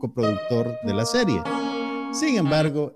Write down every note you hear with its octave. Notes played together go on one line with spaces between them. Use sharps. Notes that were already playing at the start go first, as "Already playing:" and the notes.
D#5
A#3
C#4
D#3